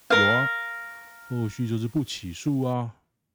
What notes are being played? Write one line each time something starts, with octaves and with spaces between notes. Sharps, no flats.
A#4 F5